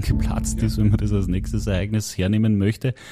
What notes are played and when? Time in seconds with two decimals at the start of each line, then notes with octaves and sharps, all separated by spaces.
0.12 F#1 C2 A3 D4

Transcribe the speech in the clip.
geplatzt ja. ist, wenn man das als nächstes Ereignis hernehmen möchte.